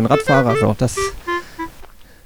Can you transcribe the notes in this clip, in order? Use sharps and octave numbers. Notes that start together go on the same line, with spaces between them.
A4
C5
B4
G4
A4
G4
F4
E4